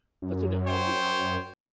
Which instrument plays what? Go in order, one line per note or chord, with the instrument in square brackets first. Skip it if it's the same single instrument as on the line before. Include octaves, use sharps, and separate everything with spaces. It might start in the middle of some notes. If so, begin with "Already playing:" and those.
[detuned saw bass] F#2
[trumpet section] C5 C#5 G5